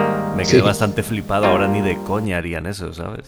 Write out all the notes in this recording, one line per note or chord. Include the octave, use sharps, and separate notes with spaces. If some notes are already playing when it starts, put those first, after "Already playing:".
Already playing: G#2 D#3 G3 A#3
G2 G3 A#3 F4 A#4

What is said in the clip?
me quedé Sí. bastante flipado. Ahora ni de coña harían eso, ¿sabes?